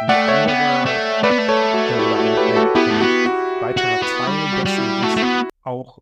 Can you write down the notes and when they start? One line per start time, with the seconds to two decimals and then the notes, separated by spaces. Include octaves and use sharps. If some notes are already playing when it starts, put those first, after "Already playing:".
Already playing: E5 G5
0.09 A3 D5 F#5
0.28 C#5 E5
0.48 B3
0.85 A3
1.23 A3 B4 D5
1.31 B3
1.38 A3
1.48 A4 C#5
1.74 F#4
1.99 E4 G4
2.18 F#4 A4
2.37 G4 B4
2.56 F#4 A4
2.75 B3 E4 G4
2.90 A3
3.00 B3 F#4
3.26 F#4
3.77 F#4
4.02 B3
4.27 G3
4.53 F#4
4.65 G3
4.78 E4
5.03 A3 F#4
5.17 A3
5.22 B3